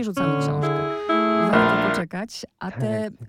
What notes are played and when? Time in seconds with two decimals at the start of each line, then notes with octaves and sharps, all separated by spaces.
0.16 D3 C#4
0.63 E4 G#4
1.09 A3 E4
1.53 A#1 D4 E4 F4 A#4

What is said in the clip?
i rzucamy mhm. książkę. Warto poczekać, a te tak.